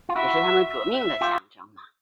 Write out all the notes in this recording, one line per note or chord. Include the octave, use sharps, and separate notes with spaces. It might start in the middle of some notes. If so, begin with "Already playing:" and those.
F4
E4 F#4 E5
E5
F4 G4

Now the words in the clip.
也是他们革命的象征嘛。